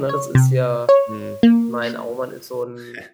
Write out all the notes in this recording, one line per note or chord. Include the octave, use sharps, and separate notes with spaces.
C#5
C3
C#5
A#3